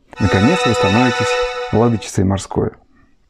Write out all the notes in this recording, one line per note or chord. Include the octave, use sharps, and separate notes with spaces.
B4 F#5 A5 D#6 E6 A#6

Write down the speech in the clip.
наконец вы становитесь владычицей морской.